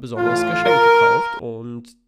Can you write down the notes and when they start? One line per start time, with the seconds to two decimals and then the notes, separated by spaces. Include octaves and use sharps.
0.16 A2 E3 A3 F4
0.65 A#4